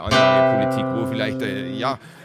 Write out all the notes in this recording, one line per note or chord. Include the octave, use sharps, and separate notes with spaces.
C3 G4 B4 E5